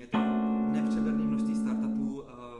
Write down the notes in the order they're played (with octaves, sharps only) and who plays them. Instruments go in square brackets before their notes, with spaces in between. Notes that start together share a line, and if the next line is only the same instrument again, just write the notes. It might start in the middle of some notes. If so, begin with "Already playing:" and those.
[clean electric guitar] A3 A#3 C#4 D4 F#4 C5